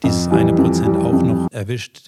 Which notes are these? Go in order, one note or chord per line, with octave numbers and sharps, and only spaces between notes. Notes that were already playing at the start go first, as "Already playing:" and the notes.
F2
E3 G3
F2
E3 G3
F2